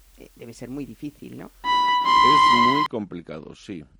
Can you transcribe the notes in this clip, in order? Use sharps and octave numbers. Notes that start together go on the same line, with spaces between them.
B5
B5 C6